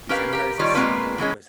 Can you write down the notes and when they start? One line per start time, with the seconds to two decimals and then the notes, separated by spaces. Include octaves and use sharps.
0.09 C#4 G4 A#4 B4 F5
0.33 G4 A#4
0.59 D#3 G3 F4 C#5 D5
0.74 B2 G#3 A#3 C4 F4 B4
1.18 E3 F#3 G#3 C#4